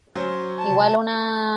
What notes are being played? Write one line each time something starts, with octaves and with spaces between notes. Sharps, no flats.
F#3 C#4 C5
A5